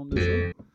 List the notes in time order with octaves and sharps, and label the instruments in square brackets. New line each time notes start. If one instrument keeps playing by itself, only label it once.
[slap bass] F#2
F2